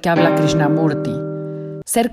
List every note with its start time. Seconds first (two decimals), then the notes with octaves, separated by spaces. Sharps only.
0.16 D#3 G3 C4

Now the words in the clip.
que habla Krishnamurti. Ser